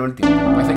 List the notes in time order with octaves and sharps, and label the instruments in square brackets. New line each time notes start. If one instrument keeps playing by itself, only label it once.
[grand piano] A1 [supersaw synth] D4
[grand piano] A1